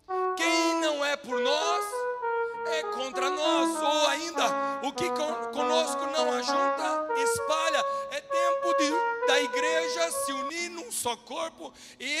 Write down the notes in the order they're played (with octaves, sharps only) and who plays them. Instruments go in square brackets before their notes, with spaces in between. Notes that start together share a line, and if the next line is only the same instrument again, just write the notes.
[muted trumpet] F#4
E4
B4
G#4
B4
A#4
A#4
G#4
F#4
E4
D#4
C#4
B3
A#3
B3
C#4
B3
C#4
D#4
A#4
C#5
C#5
C#5
A#4
B4
B4
C#5